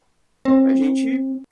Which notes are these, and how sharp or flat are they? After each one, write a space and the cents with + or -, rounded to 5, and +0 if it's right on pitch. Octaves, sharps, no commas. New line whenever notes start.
C4 +30